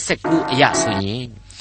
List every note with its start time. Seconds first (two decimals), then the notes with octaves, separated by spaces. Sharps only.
0.24 F#1 F2 D3 D#4 F4
0.73 F1 F2 C#3 E3 E4 F#4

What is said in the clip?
29အရဆိုရင်